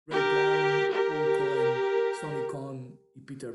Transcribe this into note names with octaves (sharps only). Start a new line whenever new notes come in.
G4 A#4
G4 A#4